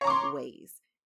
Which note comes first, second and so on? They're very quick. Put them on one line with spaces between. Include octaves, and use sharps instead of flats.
C#5 A#5 D6 C6